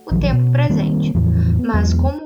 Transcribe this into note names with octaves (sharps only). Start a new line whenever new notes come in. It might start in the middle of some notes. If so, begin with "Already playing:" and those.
A#1 D#3 F3 F#3
B2
D#3 G3 A#3 C4
E2 A2 E3 F3
B3
E2 F#3 G#3 B3